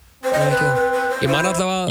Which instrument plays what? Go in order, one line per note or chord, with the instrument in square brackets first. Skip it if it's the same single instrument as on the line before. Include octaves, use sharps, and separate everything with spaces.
[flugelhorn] C4 [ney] C5
[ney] D#5
C5
B4
B4
B4
C5
[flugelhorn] E4 [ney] C5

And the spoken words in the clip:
Nei, ekki þá. Ég man allavega...